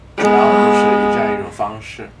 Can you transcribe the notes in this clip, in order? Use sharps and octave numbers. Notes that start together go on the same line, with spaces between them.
G#3 B3